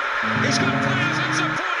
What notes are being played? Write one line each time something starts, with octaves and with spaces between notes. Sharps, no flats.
A2
C3
C#3
C3
C#3
C3
D#3
D#3
D#3
D#3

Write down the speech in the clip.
He's got players in support.